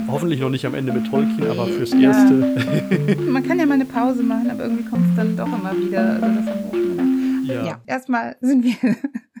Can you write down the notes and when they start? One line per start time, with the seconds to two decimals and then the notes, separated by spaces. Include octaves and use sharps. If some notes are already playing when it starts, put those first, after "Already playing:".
Already playing: A3
0.15 C5
0.40 A4
0.65 D4
0.90 A3
1.15 A3
1.41 A4
1.66 F4
1.92 C4
2.17 C4
2.42 D5
2.67 G3
2.92 D3
3.18 F4
3.44 C4
3.68 A4
3.94 C4
4.20 C4
4.45 D5
4.69 A3
4.95 F3
5.20 A4
5.46 D4
5.72 F4
5.97 A3
6.23 A3
6.47 D5
6.73 F4
6.98 C4
7.23 C4
7.49 C5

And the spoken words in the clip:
Hoffentlich noch nicht am Ende mit Tolkien, nee, aber fürs ja. Erste. Man kann ja mal eine Pause machen, aber irgendwie kommt es dann doch immer wieder. Also das haben wir ja schon gemerkt. Ja. ja erstmal sind wir